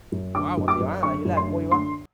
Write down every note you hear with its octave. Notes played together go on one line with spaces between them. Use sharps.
F#2
D3 D6
F#2
D6
F#2
D3 C#6
F#2
C6
D3
D3 C6